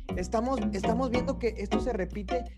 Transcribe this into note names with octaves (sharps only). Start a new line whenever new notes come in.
F#2
C#2 A2
A#1 D#2 F3 D#4
A#1 A2 D4 D#4 C#6
A3 D#4 F#4 G#4
F4 D5